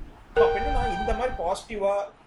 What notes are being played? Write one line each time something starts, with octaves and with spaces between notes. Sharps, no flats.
A#4 G5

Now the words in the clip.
ஸோ அப்போ என்னன்னா இந்த மாதிரி பாசிட்டிவாக